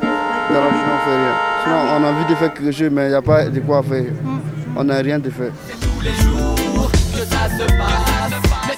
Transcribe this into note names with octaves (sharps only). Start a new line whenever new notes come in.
G#3 A4 A#4 F5 A#5
A#2 D3 D#3 G#3
F2 C#3 A3 A5 C6 F#6
F#4 A4 D5 F#5
G3 B3 C4 D4 A4 B4
F2 F4
D#2 F#3 F4 A#4 F5 A6
G2 C6